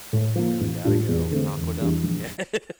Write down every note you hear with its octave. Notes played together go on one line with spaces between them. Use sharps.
A2
F3 A#3
A1
A2 G3 D4 F4
E2
D3 A3 C4
E1
E2 E3 G3 D4
A#1